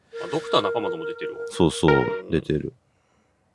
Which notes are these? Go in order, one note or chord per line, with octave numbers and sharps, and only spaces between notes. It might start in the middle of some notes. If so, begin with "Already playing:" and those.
A#4
A#4